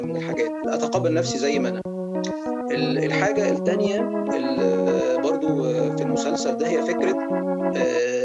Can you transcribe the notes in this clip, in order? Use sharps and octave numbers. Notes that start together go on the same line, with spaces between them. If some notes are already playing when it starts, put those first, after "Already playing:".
E3
D#4
A#3
B2
A#3
F#3
F#3
D#4
B3
D#3
C#4
F#3
G#3
E4
C#4
F#3
E4
C#4
D#3
C#4
A#3
A#3
E4
C#4
F#3
E4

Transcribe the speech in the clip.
من الحاجات. أتقبل نفسي زي ما أنا. ال- الحاجة الثانية برضو في المسلسل ده هي فكرة آه،